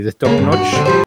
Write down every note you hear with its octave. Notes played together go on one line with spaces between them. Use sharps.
C#3 A#3
G2
F#4
D3 C4
F3 G3 C5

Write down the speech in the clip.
the top notch